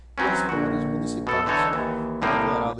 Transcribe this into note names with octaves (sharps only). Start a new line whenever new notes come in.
E3 F#3 C4 C#4
A#1 F#4
B2 A4
D3 E3 D#4 A4 C#5
D#2 E3
C2 A2 A#3 G4